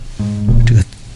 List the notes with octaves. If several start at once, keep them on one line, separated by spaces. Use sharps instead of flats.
G#2
B2
A#2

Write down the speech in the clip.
这个